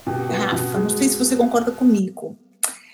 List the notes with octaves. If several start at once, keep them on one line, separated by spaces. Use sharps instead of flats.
B2 G4
B3 F#4
B2
G#3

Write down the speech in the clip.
Rafa? Não sei se você concorda comigo.